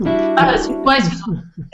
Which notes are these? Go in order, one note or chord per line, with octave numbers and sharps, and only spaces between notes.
G3 D4 E4 F#4 E5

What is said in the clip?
ah,